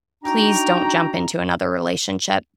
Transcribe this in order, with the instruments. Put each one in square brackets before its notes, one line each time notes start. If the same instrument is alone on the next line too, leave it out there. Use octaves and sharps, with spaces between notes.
[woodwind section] D4 D#4 F#4 G5 A#5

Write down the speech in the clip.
please don't jump into another relationship.